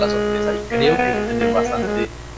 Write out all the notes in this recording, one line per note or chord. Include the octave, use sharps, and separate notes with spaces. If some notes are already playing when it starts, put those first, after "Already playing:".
Already playing: G#3
A#3
B3
B3
G#3
A#3
A#3
A#3
B3
A#3
F#3
G#3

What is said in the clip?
la sorpresa y creo que hay que tener bastante